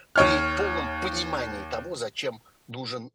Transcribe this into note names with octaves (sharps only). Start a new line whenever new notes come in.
D#2 C#5 F6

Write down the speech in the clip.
при полном понимании того, зачем нужен